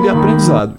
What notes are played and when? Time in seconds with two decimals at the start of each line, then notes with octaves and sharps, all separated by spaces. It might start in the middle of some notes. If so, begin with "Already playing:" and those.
Already playing: A#3 B5
0.13 D#3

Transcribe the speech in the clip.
de aprendizado